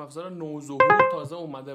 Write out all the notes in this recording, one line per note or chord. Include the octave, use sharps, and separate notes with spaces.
C5
G#4
C5